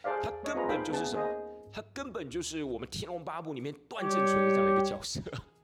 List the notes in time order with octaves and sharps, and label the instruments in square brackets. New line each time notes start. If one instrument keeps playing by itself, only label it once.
[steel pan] G#4 A4 C5 D5 F5
A3 C#5 D#5
C4 F4 G#4 B4 A#5
D#4 A4 C5 F5 G5 B5
A3 B3 C#4 G#4 A5
A#3 G#4 C5 D#5
[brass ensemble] G3 C#5 [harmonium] G4